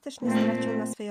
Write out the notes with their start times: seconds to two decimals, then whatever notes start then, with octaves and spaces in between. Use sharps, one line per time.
0.22 A#2 A3 A#3 C4